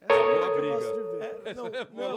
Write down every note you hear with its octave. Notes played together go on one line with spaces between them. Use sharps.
A4 A#4 C#5 D#6